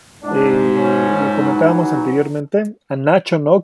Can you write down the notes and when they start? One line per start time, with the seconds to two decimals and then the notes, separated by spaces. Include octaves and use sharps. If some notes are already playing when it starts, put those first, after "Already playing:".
0.23 G#2 D4
0.76 D#2 F3 C#4 C#5
1.35 E2 F#3 D#4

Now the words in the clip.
eh, lo comentábamos anteriormente, a Nacho, ¿no?